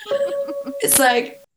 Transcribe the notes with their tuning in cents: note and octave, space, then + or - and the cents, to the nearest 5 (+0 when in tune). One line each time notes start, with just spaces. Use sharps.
C#5 +15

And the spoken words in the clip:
it's like,